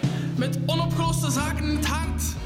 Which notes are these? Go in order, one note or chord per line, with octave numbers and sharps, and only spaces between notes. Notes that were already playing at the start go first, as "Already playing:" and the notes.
D2 C3 E3 D4
D#2 A2 C#4